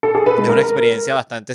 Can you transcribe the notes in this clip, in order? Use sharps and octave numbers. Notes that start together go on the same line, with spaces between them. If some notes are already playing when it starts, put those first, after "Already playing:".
A4
G#4
B4
G#3
A#4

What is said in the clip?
Es una experiencia bastante